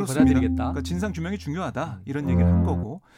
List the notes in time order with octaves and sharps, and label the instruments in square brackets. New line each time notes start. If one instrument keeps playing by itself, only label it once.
[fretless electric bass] E2 C4
[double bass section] F2